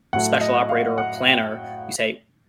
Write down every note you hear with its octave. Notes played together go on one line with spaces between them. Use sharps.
A2 F#3 A3 F#5
D#5
F5
F#5
G5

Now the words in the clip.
special operator or planner, you say,